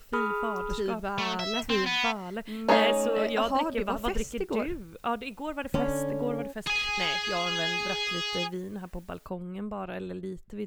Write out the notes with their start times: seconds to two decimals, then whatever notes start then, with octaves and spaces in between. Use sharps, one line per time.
0.13 G#4 B5 D#6 F6
1.18 A3
1.40 E5
1.70 C4
1.86 B3
2.69 C#4 D#4 C#5 F5
5.74 D3 C#4
6.67 G#4 G#5